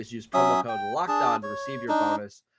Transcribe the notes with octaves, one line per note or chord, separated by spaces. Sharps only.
F#3 C#4 E5 D#6
G5
D4 G#4 A5
C#5
D4 D#4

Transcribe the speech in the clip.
is use promo code Locked On to receive your bonus